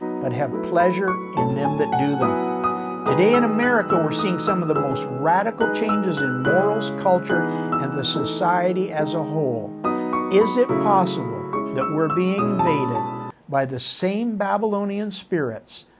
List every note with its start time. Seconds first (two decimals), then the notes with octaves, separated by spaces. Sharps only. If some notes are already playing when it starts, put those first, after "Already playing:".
Already playing: F#3 B3 D#4
0.51 F#3 A3 E4 B4
0.79 B5
1.08 C#6
1.36 A2 F#3 A3 C#4 A5
1.64 G#5
1.92 F#5
2.21 F#3 B3 E4 B4 D#6
2.64 D#6
3.06 D#3 G#3 D#4 G#4 B4 D#6
3.34 E6
3.63 F#6
3.90 E3 A3 D#4 E6
4.19 D#6
4.47 E6
4.75 D#3 G#3 C#4 G#4 B4 E6
5.60 G#3 D#4 G#4 B4 F#6
5.89 E6
6.17 F#6
6.45 C#3 G#3 C#4 E4 F#6
7.29 E3 B3 D#4 G#4 F#6
7.72 E6
8.14 E3 A3 D#4 A4
8.99 D#3 G#3 D#4
9.84 F#3 B3 D#4 D#6
10.13 C#6
10.41 B5
10.69 C#3 F#3 A3 E4
11.53 G#3 C#4 E4 C#6
11.81 E6
12.10 E6
12.38 B2 G#3 C#4 E4 D#6
12.59 A5
12.67 B5
12.95 A5